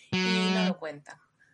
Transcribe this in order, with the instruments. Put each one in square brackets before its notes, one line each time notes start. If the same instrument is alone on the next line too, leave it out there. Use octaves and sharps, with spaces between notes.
[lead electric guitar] F#3